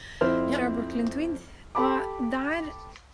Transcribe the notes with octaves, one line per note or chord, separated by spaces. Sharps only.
F2 C4 E4 C5 F6
G4 A4 A5 B5 D6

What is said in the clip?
Ja. fra Brooklyn Tweed. Og der